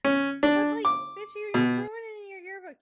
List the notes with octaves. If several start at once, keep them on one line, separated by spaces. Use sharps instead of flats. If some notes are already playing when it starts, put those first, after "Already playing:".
C#4
D4
D6
B2